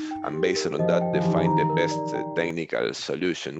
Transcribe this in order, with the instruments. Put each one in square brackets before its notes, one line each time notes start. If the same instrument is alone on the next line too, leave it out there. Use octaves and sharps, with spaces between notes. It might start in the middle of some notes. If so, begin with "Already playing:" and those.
Already playing: [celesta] D#4
G5
G4
A#4
[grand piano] F3 [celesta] D#5
[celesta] G5
[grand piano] F3
E3
[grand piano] D#3 [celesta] G4
[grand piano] E3
[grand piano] D#3 [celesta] A#5
[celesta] A#4
D5
G5